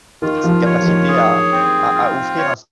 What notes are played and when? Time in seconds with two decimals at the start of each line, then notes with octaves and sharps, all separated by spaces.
0.22 D#3 F4
0.44 F3
0.65 D#3 C#5
0.80 F3
0.87 D#3
1.08 G#4
1.52 C4
1.95 F4
2.38 C#5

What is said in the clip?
cette capacité à, offrir un